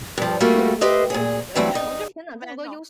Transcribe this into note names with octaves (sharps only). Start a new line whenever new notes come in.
G2 F3
G3 A3 A#3 F4 F#4
G4 B4 C5 D#5 E5
A#2 G#4
E3 F#3 G3 A3 C4 E4
D#4